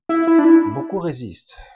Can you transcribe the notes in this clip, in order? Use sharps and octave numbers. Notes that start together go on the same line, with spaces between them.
E4
E4
D4
E4